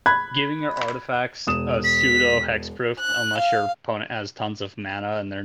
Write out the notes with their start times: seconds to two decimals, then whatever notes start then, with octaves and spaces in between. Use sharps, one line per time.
0.06 B5 F#6 G#6
1.47 E1 D#6 E7
1.84 B6
3.00 F#6
3.38 F5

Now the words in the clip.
giving your artifacts a pseudo hexproof unless your opponent has tons of mana and they're